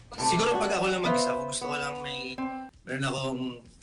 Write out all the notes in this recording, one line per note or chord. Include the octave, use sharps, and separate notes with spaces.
A2 C3 A3
G3 C#4 D#4 F#4
B3 B4 C5 E5 F5
B3
C4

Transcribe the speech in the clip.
Siguro pag ako lang mag-isa, kung gusto ko lang may, meron akong,